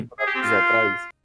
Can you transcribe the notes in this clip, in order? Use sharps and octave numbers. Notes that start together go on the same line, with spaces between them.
G#4
G4
C4
F4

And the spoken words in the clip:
temporadas atrás.